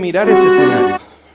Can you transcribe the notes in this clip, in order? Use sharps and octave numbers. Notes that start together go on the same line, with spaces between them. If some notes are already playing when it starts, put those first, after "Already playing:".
G3 C4 F#4
G3 B3 D4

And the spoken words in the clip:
mirar ese escenario.